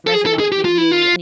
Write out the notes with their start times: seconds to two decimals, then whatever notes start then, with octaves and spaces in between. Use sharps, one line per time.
0.07 A4
0.14 G#4
0.26 A4
0.40 G#4
0.52 G4
0.65 F4
0.78 E4
0.91 F4